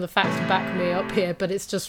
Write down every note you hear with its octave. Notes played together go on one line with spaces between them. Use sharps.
A2 C3 E3 G3 A3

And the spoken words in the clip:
the facts to back me up here, but it's just